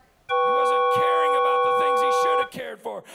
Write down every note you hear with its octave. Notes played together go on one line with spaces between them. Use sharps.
B4 G5 C#6